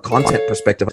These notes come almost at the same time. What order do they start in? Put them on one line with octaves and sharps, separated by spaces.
A4 C#5 F5